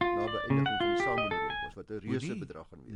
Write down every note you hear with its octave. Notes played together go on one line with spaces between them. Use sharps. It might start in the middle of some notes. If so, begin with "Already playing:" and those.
F4
D5
C#3
F#5
F4
G4
D#5
A4
G#5